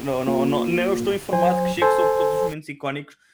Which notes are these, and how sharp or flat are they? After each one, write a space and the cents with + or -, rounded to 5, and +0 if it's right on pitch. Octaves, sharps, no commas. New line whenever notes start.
A#3 +0 F4 +40
F#3 -35 C5 +0 G#5 -25
A4 +0 C5 +0 G#5 +15